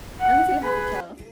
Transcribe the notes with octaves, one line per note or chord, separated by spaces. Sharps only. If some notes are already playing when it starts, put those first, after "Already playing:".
F#5
G#4 B4